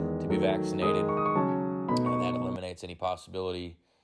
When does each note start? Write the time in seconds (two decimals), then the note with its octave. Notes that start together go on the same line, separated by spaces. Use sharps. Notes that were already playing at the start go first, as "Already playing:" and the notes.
Already playing: E2 D#3 G#3
0.30 D#3 F#3 A3
0.82 D#3 G#3 D#4 D#6
1.09 C#6
1.17 D#6
1.26 C#6
1.35 C#3 F#3 C#4 A5
1.88 B2 A3 D#4 B5
2.06 C#6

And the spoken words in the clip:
to be vaccinated. Uh, that eliminates any possibility